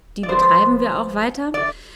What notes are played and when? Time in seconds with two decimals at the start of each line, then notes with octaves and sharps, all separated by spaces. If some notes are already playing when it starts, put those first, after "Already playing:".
0.23 D5
0.28 G#2 F3 B3 C5
1.54 D5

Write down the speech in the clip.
Die betreiben wir auch weiter.